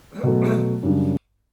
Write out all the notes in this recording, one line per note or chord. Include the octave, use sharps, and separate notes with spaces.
B2 F#3 A3
F#2 C#3 G3 D4